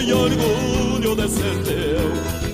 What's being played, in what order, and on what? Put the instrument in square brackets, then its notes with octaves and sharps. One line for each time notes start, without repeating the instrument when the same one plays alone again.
[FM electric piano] D#3 A3 D#4 G4